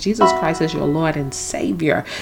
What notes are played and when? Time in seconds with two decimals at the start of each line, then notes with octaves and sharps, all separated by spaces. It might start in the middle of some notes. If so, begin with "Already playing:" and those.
0.21 F#4 E5 B5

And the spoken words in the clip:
Jesus Christ as your Lord and Savior,